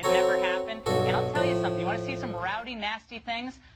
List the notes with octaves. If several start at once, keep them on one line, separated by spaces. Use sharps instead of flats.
C4 F#4 A4 C#5 A#5
B1 G2 F#4 A4
A2 F3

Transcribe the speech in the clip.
It never happened. And I'll tell you something. You want to see some rowdy, nasty things?